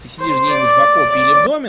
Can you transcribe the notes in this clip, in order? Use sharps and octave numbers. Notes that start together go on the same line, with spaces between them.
C5
D5
D5